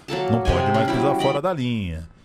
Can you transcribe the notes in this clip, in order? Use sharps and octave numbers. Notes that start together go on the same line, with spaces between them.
F#3 A#3 A4 A5
C3 G#3 D#5 G#5
C#4 C5
F#3 G3 E4
D5 D#5 B5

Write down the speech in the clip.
não pode mais pisar fora da linha.